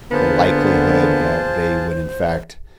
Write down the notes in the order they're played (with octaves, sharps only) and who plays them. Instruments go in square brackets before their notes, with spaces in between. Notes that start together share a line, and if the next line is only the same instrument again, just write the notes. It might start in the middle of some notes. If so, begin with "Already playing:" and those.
[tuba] D3 [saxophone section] A#3 B3 [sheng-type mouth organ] F4 G#4 A5 [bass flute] C5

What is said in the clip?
the likelihood that they would, in fact,